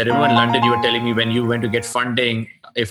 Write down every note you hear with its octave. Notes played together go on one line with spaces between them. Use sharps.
A#2 A#3 F5 A#5
F5 A#5
G#5 C6
F5 A#5
G#5 C6